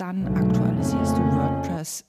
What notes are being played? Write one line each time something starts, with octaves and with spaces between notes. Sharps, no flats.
B1 G#2 D3 F#3 A3
F2 C#3 A3 A#3 C#4